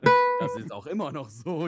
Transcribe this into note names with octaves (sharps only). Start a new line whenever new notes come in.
B4